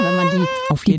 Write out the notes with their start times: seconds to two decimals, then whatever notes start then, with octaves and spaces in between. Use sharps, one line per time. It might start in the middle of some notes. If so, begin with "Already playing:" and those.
Already playing: C#5
0.41 C5